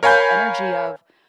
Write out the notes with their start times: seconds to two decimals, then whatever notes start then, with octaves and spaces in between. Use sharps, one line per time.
0.03 A#4 C#5 F5 G#5 B5 G6